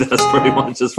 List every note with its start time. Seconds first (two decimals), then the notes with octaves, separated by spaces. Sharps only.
0.18 F1 G#4
0.39 D#2 D#3 G#3 D#4